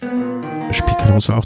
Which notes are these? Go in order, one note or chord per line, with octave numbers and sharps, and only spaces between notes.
B3
A#2
D#3
A#3
F4
C#4